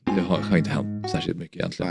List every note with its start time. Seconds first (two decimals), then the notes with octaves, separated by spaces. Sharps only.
0.07 C4 F4 G#5
0.36 G#2
1.04 F#4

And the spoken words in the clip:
Mm. Det har, har, inte hänt särskilt mycket egentligen.